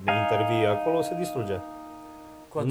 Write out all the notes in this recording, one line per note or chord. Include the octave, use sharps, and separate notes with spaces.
D#4 F5 G#5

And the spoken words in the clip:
intervii acolo, se distruge. cu atât,